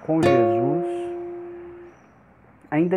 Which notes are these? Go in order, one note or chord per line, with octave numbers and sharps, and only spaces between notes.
F4 C#5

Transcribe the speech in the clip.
com Jesus, ainda